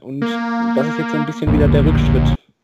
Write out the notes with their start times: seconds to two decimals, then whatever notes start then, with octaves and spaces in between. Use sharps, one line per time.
0.22 A#3
1.46 D1 A#1 D#2 A#3